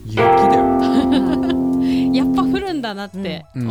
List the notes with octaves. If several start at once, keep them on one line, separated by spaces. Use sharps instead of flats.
F2 C3 A#3